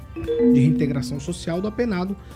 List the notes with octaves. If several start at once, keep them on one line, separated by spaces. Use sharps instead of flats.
E4
A#4
B3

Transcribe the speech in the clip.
de reintegração social do apenado,